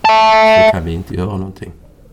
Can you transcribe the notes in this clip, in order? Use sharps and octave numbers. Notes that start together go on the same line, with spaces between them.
E5 A5